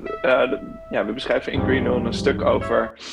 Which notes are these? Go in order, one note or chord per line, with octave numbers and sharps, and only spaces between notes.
E5
B1 F2 G#2 G3
C#5 E5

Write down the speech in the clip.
uh, ja, we beschrijven in Green een stuk over